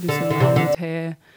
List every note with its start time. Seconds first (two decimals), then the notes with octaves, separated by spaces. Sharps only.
0.08 D3
0.30 D3
0.40 C3
0.56 D3